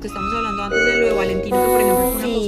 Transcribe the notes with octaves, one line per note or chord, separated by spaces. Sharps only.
D#6 E6
D#2 F#6 C#7
C#5
B3 F#4
C4